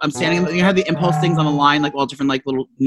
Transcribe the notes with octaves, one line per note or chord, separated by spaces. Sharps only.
B2
D3 D#5
D5
D#5
D#5
D3
D#3 F#5
G#5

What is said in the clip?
I'm standing. In the, you have the impulse things on the line, like all different like little